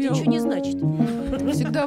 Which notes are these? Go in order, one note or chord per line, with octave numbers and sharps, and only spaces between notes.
D#3
A#3
C#4
F#2
D#3
A#3
C#4
F#2
D#3